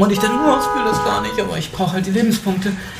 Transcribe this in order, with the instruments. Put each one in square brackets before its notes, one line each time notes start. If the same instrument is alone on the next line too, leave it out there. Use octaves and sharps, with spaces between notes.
[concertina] G#4 [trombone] B4